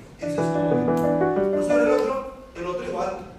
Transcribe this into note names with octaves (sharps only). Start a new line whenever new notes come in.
D4
E3
D4
B3
E3
D4
F#4
G3
D4
D4
A4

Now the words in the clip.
Eso es como vector. Profesor, el otro, el otro igual,